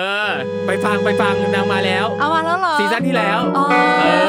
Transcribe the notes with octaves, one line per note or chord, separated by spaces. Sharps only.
G#2 F3 G3 G#4 B4 G#5
F3 C#4
E4
F#3 D4 A#4
B3
D4 D#5